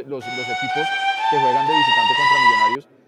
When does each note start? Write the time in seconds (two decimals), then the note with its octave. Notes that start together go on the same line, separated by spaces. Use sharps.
0.24 F#5
0.72 G5
1.21 A5
1.69 A#5
2.17 B5